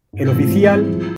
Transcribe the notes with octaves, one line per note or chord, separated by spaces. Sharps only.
G#2
E3 A3 C4 F4
G3
C4 E4 G#4
F3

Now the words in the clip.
el oficial